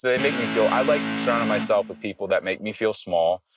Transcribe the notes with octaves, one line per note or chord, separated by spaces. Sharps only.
A3 C#4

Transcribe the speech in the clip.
They make me feel, I like surrounding myself with people that make me feel small,